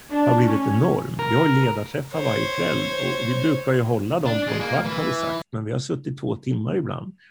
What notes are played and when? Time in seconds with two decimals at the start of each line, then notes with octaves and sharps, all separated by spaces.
0.10 D4
0.45 C#4
1.19 A#4
2.14 C5 C#5
4.25 D4
4.47 G#3
4.61 A#3
4.85 E3